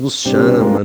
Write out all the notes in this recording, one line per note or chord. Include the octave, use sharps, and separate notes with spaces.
C3 G3 D4 G4 C5
G#3 D4 F4 A#4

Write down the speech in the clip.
nos chama,